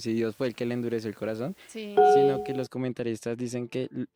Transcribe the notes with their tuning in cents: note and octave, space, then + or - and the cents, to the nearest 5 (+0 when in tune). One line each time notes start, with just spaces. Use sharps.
G#4 +0 F#5 -5